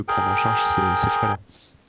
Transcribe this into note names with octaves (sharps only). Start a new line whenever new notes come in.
G#4 A#4 G5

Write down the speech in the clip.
prendre en charge ces, ces frais-là.